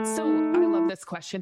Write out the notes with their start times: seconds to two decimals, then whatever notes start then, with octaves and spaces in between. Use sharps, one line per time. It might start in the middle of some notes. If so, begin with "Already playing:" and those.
Already playing: A3
0.23 D#4
0.54 F4
0.63 E4